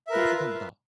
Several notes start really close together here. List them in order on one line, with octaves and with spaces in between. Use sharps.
E5 A#4 B4 F4